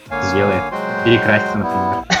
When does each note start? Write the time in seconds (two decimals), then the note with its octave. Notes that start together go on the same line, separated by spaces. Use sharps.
0.11 D3 A#3 C#5 F5 G#5
0.72 F#3 G#3 F#4 C5 G5 C6
1.63 G3 B3 E4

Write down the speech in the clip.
сделает, перекрасится, например.